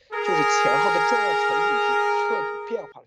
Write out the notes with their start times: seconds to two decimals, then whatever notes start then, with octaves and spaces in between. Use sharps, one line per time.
0.12 G#4 A#4